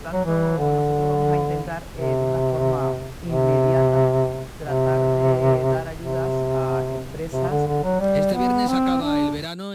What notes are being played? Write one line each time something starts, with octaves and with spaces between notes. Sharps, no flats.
F#3
E3
D3
C3
C3
C3
C3
C3
D3
D3
F#3
G3
B3
C4
D4